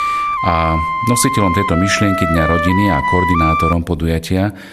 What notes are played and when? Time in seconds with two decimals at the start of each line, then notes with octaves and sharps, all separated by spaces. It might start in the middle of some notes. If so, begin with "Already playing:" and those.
Already playing: D6
0.37 C6
1.69 E5
2.36 D5
2.69 B5
3.02 B5
3.35 D6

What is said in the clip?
A nositeľom tejto myšlienky Dňa rodiny a koordinátorom podujatia